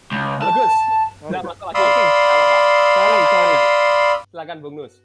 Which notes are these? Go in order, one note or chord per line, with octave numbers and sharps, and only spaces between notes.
C#2
A5
D5 F5 B5 C6 D#6 E6